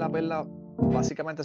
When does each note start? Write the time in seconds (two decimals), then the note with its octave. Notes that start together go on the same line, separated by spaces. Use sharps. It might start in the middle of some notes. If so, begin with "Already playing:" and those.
Already playing: D3 F3 A3
0.78 C2 C3 E3 A#3